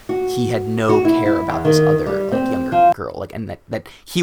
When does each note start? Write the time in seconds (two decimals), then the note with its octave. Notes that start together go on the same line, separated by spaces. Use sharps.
0.09 F#4
0.89 F#4
1.05 E4
1.26 E4
1.50 E2
1.65 D#3
2.06 G3
2.32 C4
2.72 F3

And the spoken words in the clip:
he had no care about this other like younger girl like and that, that he